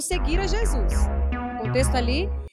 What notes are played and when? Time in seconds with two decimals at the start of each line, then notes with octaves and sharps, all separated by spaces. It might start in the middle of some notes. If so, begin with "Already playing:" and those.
0.12 G1
0.33 F#1
0.61 G1
0.91 C#2
1.32 B3
1.65 B2
1.79 C#2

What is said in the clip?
seguir a Jesus. O contexto ali